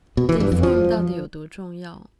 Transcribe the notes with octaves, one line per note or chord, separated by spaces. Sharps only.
B2
E3
G2
F2
F3